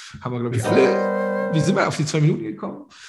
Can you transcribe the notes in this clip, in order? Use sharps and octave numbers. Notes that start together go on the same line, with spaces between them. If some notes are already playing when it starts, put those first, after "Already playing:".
G3 B3 D#4 A#4 C5 C#5 D#5 G5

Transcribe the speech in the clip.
Haben wir, glaube ich, alle. Wie sind wir auf die zwei Minuten gekommen?